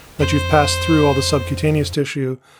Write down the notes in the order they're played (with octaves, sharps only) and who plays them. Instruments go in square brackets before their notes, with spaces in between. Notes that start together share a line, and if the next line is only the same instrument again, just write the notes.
[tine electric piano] F2 [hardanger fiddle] C5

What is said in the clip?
that you've passed through all the subcutaneous tissue